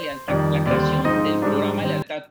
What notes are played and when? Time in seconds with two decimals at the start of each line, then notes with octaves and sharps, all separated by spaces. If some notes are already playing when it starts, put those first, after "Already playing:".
Already playing: C5
0.28 F2 D#3 G3 D5
0.66 D#2 D3 G3 C4 D5
1.04 G#2 F3 C4 D#4 D#5
1.42 G#2 G3 D4 D5
1.81 D#3 G3 C4